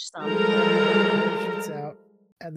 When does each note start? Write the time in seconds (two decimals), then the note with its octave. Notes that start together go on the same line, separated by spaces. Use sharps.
0.22 F3 G3 G#3 A4 A#4 A#5